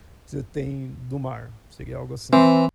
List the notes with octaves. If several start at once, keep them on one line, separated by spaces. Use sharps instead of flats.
E3 C4